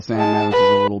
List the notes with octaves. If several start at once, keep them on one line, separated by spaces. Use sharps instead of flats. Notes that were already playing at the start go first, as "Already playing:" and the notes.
G#3 A5
B4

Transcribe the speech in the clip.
Sam Adams is a little